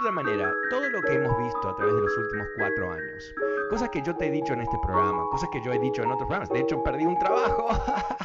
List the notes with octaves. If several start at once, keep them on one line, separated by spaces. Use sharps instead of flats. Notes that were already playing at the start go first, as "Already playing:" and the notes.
Already playing: C#6 E6
D#4 G#4 B4 D#6 G6
E6 G#6
G6 A#6
G#6 B6
D#4 A#4 C#5 E6 G#6
G#5 B5
B5 D#6
D#4 G#4 B4 D#6 G6
E6 G#6
G6 A#6
D#4 G4 A#4 G#6 B6
G6 A#6
D#4 G#4 C#5 E6 G#6
D#6 G6
G5 A#5
G#5
E4 A#4 C#5 G5
G#5
G#5 B5
D#4 G#4 B4 A#5 C#6
G#5 B5
G5 A#5
G5
D#4 G#4 B4 G#5
A#5
G#5
E4 G4 A#4 C#5 G5
G#5
G#5
G#5
G4 A#4 C#5 G5
G#5
G5
G#5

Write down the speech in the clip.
de otra manera, todo lo que hemos visto a través de los últimos cuatro años, cosas que yo te he dicho en este programa, cosas que yo he dicho en otros programas, de hecho perdí un trabajo,